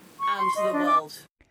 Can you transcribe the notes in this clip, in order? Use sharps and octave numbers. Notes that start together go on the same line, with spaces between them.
C#6
C6
D#5
D4
D6